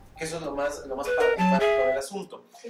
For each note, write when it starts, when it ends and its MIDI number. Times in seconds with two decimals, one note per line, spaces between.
1.06 1.33 71
1.20 1.36 70
1.38 1.60 54
1.38 1.59 81
1.60 1.88 68
1.60 1.94 76